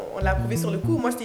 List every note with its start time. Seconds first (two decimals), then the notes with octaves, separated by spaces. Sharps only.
0.22 C2
0.38 A#2
0.55 E3
0.84 A#2
0.99 B3